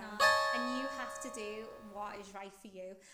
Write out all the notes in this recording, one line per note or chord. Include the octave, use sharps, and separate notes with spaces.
C#5 D#5 G#5 A5